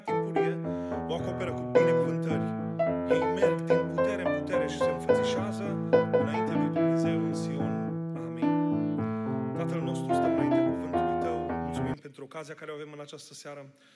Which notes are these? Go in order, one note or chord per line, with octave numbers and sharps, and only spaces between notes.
E3 A4
E3 G4
F2
E2
B2
B2
E3 B4
E3
A2
E3
E5
F2
F2 B4
A4
E3 B4
F2 B4
F2 C5
D3 D5
E2 C5
E2 C5
A2 B4
A2
E3
A2 B4
B4
A2
A4
E3
D4
E3 E4
A2
E3
A2
E3
E3
E3 D4
A2
A2
C3
E3
C3
F2 F4
E4
C3 D4
E4
F2
E2 F4
E2
E2
C3